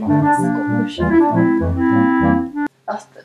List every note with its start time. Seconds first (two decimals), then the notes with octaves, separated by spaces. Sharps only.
0.07 G2 D3 A3 D4
0.22 D4
0.37 C3 F3 A#3 D4
0.68 A#2 G3 A#3
0.98 E2 E3 G3 A#3 F4
1.09 E4
1.20 D4
1.28 A#2 F3 A3 C4 E4
1.59 F2 E3 A3
1.74 C4 E4
1.90 A2 G3 A#3
2.20 F2 E3 G3 A#3
2.51 D4